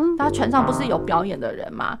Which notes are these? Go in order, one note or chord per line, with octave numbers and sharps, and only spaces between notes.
G1
F2 C3 D#3
G#1